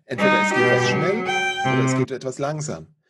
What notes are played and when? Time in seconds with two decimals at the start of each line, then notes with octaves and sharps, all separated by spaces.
0.15 G3 D#4
0.54 B2 G4
0.88 F#3
1.26 G5
1.64 C3